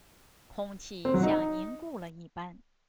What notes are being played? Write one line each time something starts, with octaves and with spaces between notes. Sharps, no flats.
C4
F#3
D#4